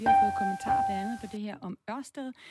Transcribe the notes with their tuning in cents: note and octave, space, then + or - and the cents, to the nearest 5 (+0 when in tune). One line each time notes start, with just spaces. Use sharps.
G5 +0
G5 -5